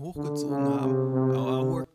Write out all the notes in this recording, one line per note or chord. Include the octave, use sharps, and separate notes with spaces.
D3
C#3
C3
C3
C3